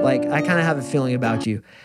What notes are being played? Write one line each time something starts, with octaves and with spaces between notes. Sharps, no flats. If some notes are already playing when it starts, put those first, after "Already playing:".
Already playing: B2 G3 B3 D4 F4
D#5
C#3 F3 A#3 C#4 D5
C#3 F3 A#3 C#4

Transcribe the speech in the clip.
Like, I kind of have a feeling about you,